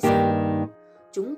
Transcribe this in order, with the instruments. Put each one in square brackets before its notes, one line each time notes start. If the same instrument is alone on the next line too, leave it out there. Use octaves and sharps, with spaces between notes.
[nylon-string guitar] G2 D#3 A#3 G4